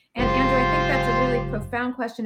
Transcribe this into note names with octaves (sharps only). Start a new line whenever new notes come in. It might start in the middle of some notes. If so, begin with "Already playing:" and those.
F#1 G#2 F4 G4 C5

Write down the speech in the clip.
And Andrew, I think that's a really profound question.